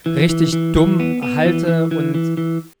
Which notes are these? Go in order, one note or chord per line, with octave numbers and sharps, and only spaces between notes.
E3
E3
E3
E3
B3
B3
E3
E3
E3
E3
E3